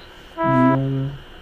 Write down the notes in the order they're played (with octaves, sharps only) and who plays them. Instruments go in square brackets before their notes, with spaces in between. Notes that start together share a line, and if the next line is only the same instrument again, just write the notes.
[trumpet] E4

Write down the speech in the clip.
de um